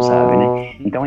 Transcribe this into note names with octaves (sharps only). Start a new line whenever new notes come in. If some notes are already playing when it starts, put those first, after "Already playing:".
Already playing: B2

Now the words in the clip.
sabe, né? Então